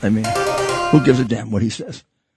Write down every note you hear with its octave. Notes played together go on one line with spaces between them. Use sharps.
F4
G4
D#4
G4
F4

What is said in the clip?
I mean, who gives a damn what he says?